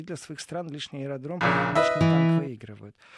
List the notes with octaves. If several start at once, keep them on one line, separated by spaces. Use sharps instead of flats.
A#1 A#2 C#3
B4 D#5 E5
E3